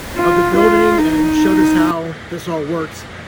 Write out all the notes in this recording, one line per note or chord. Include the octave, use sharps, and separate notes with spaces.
F4
F4
D#4